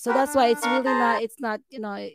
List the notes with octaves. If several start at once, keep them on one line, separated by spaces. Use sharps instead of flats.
F#4 G4 A#4 B4
D4
D4 A#4 F5 C#6
G#4 C5 A5 A#5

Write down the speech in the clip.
So that's why it's really not it's not you know